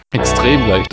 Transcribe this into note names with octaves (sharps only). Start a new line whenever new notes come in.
B1 F#2 A3 A5 C#6